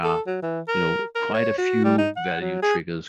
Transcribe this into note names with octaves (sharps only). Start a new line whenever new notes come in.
A4
F#3
E3
A#4
A#4
C#5
F#4
G3
D#4
F#5
F#3
G#4